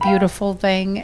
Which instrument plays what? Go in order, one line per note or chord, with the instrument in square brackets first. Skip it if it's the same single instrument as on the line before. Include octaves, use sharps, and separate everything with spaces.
[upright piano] B5
G5
F5